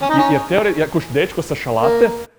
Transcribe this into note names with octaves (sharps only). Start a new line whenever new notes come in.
C#4
D#4
C#4
A#3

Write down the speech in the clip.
Je- Jer teore, ja kuš dečko sa šalate,